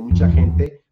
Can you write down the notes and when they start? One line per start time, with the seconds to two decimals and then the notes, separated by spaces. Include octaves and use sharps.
0.11 F2
0.22 F2
0.34 E2